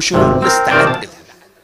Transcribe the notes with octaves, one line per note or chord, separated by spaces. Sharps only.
G#1 C3
C4 A#4
C3 D#3 A#4 C5 D5 G5
A5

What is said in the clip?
شنو؟ نستعد إلى